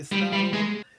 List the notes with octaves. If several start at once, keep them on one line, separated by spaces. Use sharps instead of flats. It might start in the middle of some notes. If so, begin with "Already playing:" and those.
G3
G3
G#3